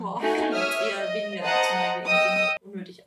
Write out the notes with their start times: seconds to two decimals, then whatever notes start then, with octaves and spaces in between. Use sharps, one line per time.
0.19 A3 D#4 F#4 G#5
0.53 C#5 E5 D#6 F6
0.98 D#5
1.42 C5 D#5 F#5 A5 A#5 D#6
2.04 D#5 G5 D#6 E6